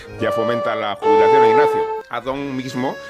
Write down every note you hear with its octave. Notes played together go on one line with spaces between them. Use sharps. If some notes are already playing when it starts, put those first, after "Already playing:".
D5
A4